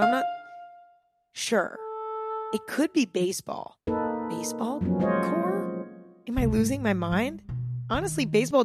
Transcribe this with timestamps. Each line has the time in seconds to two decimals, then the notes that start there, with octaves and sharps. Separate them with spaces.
0.02 F5
1.75 A4
3.87 A#3 D#4 A4 B4
4.81 F3 F#3 A#3 B3 C#4
5.00 G#3 F4 C5 C#5 D#5
6.37 C#2 C3
6.57 G#2
7.11 G3
7.49 B2
7.93 D#3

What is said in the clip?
I'm not sure. It could be baseball baseball core? Am I losing my mind? Honestly, baseball